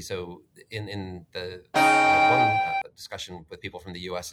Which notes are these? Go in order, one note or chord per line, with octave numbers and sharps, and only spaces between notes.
C#3 D#4 G5